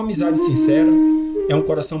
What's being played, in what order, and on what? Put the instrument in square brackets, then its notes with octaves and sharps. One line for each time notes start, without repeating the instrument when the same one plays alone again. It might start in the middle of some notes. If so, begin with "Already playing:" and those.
[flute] D4
D#4
F4
D#4
G#4
G4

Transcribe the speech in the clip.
amizade sincera, é um coração